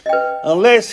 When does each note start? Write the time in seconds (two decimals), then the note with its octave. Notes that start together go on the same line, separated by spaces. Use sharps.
0.06 D#5
0.09 G5
0.13 B4